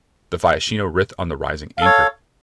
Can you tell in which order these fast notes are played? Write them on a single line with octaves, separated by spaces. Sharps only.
F5 A4 C#5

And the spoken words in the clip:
the Viashino writhed on the rising anchor.